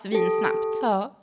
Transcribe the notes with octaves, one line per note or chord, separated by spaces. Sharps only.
G4 A4